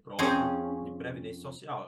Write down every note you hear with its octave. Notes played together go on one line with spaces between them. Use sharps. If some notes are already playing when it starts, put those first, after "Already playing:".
F2 C4 C#4 G#4 C5